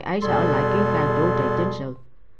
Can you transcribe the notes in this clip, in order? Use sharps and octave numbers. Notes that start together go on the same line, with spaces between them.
E2 B2 G3 G#4 A4 C6